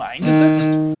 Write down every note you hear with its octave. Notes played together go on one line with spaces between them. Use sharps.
D#3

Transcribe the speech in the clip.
eingesetzt